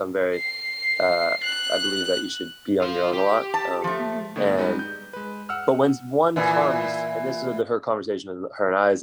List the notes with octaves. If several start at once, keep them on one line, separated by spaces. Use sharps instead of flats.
C7
F#6
F4 C5
G4
A5
F3 A3
A2 D3 A3 B3
G3 G#3 D#4 B4
G6
G#3 B4
F#5 E6 F6
A#2 E3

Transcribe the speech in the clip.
I'm very uh, I believe that you should be on your own a lot. Um, Mhm. and but when one comes, and this is the, her conversation with her and I is